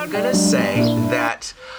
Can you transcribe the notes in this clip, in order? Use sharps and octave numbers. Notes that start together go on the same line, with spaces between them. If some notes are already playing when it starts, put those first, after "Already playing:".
G3 D#4 G5
F#3 G#3 D4
E2 G#2 G3
A#2 A#3 D4 E4